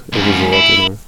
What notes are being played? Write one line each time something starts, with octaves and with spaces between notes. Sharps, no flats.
C#2 G#2
E4